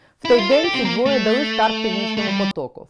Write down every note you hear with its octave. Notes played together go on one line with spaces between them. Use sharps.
E4
F4
A4
G4
C4
A#3
A3
A3
G3